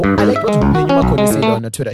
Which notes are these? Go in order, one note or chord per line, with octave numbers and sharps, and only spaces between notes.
G2
G#2
E5
G#3
C#2
F#4
C#4
B1
G#3
A2
A3